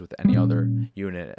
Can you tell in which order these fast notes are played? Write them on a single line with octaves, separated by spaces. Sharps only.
G3 B3 A#2 C#4